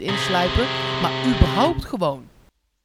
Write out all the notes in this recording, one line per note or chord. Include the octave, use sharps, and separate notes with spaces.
C3 G#4